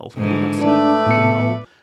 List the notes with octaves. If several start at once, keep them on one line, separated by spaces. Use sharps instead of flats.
G#2 D3 E3
A3 D4 B4 D5
A2 B3 C#7